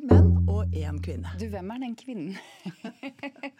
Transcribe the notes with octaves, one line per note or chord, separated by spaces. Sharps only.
F#2
F2